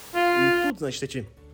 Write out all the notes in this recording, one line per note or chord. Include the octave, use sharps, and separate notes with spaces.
F4